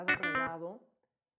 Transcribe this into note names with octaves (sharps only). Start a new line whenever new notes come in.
D4 F#4
D4
C4